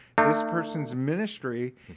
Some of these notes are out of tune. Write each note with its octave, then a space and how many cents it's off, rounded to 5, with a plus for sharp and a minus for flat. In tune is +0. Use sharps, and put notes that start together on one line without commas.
A3 +40 D#4 -45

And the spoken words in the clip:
this person's ministry,